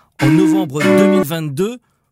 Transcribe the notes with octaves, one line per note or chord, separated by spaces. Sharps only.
D#4
G3 D4 F#4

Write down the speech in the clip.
en novembre 2022.